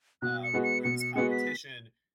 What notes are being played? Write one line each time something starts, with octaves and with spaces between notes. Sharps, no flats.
B2 F#6
C#7
G#3 B3 F#4
C#7
B2 C#7
C#7
G#3 B3 F#4 C#7
B6